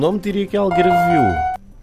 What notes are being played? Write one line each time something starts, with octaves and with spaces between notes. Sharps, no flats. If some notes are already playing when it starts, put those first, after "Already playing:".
Already playing: C4
F5
F5
F#5
F#5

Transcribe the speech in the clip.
nome diria que é Algarvio.